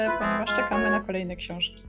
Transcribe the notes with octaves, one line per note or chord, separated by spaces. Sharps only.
E4 F4 B4
E3 F3 B3 C4
G#3 F4
F#2 F#4 C#5